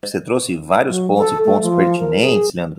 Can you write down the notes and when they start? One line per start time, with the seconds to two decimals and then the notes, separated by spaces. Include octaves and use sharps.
0.89 F#3
1.18 A4
1.45 A3
1.63 F3
2.00 A#4
2.21 G#4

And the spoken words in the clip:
Você trouxe vários pontos e pontos pertinentes, Leandro.